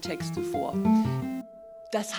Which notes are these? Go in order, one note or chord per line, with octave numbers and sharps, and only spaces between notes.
F4
E3
F4
F5
G3
A3
C3
C4